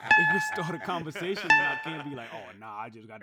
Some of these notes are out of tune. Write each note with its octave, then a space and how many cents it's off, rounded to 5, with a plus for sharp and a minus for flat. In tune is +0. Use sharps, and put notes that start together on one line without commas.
A5 -40
A5 +0